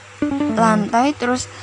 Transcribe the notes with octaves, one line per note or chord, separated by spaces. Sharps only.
D4
C#4
D4
A3
F3